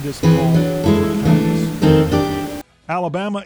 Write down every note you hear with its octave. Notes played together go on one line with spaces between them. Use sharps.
E3 C4 G#4 B4
F#3 D4
G#3 E4 A4
E3 A3 D4
F2 D#3 C4 D#4 A4
D4 G4 D5